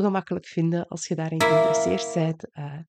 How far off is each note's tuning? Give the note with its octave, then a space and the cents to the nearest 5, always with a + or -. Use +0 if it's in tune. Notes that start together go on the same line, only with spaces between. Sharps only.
A#3 +0 E4 +0 E5 +0